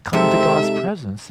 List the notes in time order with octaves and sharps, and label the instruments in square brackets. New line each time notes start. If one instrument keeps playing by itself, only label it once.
[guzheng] C3 [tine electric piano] G#3 D#4 A4 [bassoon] C4 [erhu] E5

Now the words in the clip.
come into God's presence